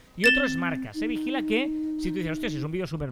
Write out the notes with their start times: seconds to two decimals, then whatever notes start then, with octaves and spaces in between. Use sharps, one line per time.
0.24 C4 A6 E7 G7
0.95 D#4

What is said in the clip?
Y otro es marca. Se vigila que, si tú dices, hostia, si es un vídeo súper